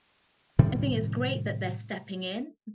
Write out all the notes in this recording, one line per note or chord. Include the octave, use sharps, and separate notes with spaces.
A2 C3 D#3 G3